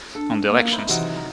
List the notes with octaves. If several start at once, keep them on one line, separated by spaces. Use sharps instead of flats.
D4 A4
A#3
D#4 E4 C5
C3 D#3 E3 F#3
A#4